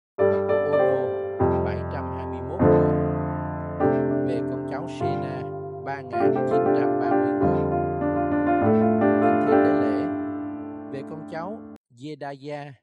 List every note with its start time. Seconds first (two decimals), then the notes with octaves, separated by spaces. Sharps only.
0.18 G2 G3 A4 D5
0.48 A4 D5
0.73 D5
0.79 G4 C5
1.39 F2 C3 G3
2.59 F2 D3 F3 A3
3.80 C3 A3 D4 G4
4.10 D4
5.01 G2 D3 G3 F4
6.13 F4
6.20 C3 A3 D4 G4
6.36 G4 C5
6.51 F4 A4
6.66 D4 G4
6.81 F4
7.05 F4
7.11 D4 G4
7.41 F2 D3 G3 F4
7.71 F4
8.01 D4
8.16 F4
8.31 D4
8.47 F4
8.61 A2 A3 D4
8.81 F4
9.01 D4 G4
9.21 F4 A4
9.47 A4
9.52 D4 G4